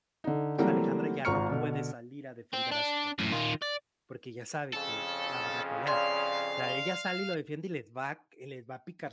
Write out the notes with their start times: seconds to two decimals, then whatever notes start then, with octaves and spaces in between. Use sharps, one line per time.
0.24 D3 D#4
0.58 E3 F#3 G3 A3 A#3 C4
1.25 G#1 F4 A#5 C#6 F6 C#7
1.49 B2 D3
2.53 C4
2.71 D4
3.19 F#2 A2
3.32 D#3 F4
3.62 D5
4.73 F2 C#3 A4
5.88 D5 F5 C6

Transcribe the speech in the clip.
sea, Alejandra ya no puede salir a defender a su papá, porque ya sabe que la van a callar. O sea, ella sale y lo defiende y les va, a- les va a picar